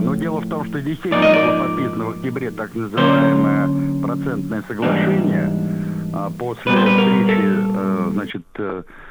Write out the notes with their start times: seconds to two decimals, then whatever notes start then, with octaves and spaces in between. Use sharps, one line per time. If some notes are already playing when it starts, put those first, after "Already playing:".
Already playing: A2 F3 A3
1.12 G#2 F3 A#3 D#4 D5
1.22 D#5
1.34 D5
2.97 D3 F#3 A#3 C#4 C5
4.82 G#2 E3 G3 A#3 D4
6.67 A#2 G3 B3 B4
6.76 C5
6.86 B4
6.98 A#4
7.29 A4